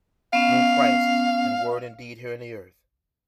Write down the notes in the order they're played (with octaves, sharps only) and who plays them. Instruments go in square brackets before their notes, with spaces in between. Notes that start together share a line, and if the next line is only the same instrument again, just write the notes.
[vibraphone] B3 C#4 [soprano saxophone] F5